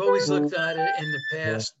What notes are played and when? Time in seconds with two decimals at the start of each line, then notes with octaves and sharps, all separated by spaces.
0.06 B4
0.26 D3
0.53 G6
0.78 G5
1.01 A6
1.44 A2